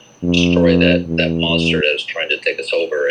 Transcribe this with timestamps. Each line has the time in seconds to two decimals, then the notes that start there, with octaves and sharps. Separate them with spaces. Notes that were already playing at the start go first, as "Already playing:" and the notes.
0.23 F2
1.06 E2
1.48 E2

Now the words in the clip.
destroy that that monster that is trying to take us over.